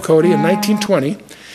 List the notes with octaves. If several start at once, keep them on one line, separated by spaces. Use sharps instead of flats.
G#3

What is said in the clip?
Cody in 1920,